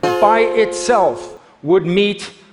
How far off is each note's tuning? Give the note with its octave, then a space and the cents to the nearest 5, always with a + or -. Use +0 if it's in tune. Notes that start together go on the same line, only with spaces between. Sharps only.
F4 +25 A4 -45 C5 +0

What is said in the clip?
by itself would meet